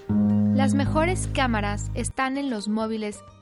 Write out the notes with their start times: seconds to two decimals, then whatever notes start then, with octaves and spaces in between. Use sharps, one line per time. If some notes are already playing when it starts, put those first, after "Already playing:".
0.09 G#2
0.86 G#1